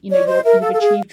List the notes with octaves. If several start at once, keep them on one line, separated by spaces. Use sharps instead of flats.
C#5 D5
C5 D#5
A#4 E5
A4 F5
A4
G#4